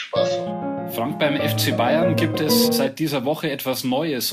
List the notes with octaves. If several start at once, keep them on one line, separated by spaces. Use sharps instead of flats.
F3 C#5
F3
G#3
C#4
F3
F3
G#3
C#4
A2 D5
D#4
F#3 D#5
D5
A#3 D#5
A2 C#5
D#4 C5
F#3 C5
A#3 B4
D#3